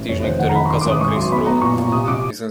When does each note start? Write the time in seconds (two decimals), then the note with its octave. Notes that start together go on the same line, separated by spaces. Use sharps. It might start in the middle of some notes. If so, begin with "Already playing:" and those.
Already playing: A1
0.09 F1 C#5
0.24 D#3 C5
0.39 D#3 F#5
0.49 A#5
0.55 D#3 B5
0.66 C#6
0.70 D#3 C6
0.81 D6
0.86 A1 D#6
1.00 G#2 C#6
1.16 F#3 C6
1.31 B3 B5
1.47 B3 A#5
1.62 A#2 C#6
1.77 A#2
1.92 C3 D#6
2.08 C3 D6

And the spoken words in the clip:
týždni, ktorý ukázal Chris Froome, myslím